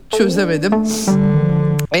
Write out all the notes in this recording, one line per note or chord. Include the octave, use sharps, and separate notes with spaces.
A3
A#3
C4
D4
A3
D3 G3
D#3
F3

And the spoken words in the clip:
çözemedim. E,